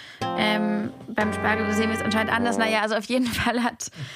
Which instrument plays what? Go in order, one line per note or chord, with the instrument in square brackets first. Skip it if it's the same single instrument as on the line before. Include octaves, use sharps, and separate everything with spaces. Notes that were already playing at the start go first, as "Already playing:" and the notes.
[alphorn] F3 [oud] C4
[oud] F#2 [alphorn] G#3 [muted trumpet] G4
[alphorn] G2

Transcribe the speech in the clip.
Ähm, beim Spargel sehen wir es anscheinend anders. Naja, also auf jeden Fall hat